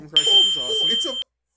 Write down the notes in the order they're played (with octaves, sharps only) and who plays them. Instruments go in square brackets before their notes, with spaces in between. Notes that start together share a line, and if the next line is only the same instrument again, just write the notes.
[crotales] G7